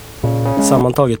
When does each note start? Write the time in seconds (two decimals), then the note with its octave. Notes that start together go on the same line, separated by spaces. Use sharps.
0.23 A#2 C#3
0.45 C#3
0.57 G#3 C#4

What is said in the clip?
Sammantaget